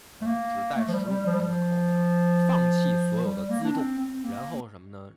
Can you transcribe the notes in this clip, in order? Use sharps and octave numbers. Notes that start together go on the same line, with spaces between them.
A3
A#3
A3
F3
G3
G3
F3
G3
F3
G3
A#3
D4
C4
C4
A#3